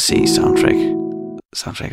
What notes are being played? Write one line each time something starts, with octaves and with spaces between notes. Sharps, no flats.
A2 E3 F#4
F#4
F#4
E4
E4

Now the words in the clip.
se soundtrack, soundtrack